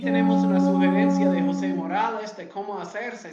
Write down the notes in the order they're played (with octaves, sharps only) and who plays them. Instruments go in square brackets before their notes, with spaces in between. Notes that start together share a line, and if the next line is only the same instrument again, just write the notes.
[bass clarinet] F#3 [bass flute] C#4